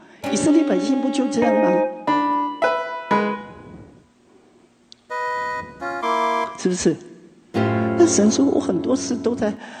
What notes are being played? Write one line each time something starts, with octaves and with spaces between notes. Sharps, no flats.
C#4 D4 G4
D#4 C5 G#5
D4 B5
B4 E5
G#3 B4
B4 D#5
C#4 F4
A#3 E4 C6 D6
F#2 A2 C#4 F4 G4 C5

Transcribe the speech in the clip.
以色列百姓不就这样吗？是不是？那神说我很多事都在